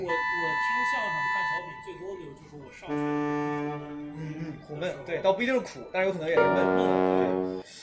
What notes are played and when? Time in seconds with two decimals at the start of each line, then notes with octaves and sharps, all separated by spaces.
0.08 A5 B5
2.89 D3
6.37 F#2 A#4 D5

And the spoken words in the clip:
我我我听相声、看小品最多的就是我上学的时候很苦闷，嗯嗯，苦闷，对，倒不一定是苦，但是有可能也是闷。闷嗯对，